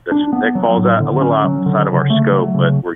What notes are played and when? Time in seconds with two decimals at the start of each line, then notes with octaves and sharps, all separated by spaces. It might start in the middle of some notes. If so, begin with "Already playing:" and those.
0.12 D4
0.33 B3
0.55 F#3
0.77 A2
1.00 D3
1.21 C#4
1.44 F#3
1.66 D3
1.88 C#3
2.10 A3
2.32 F#3
2.55 C#3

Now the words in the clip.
that's that falls out a little outside of our scope, but we're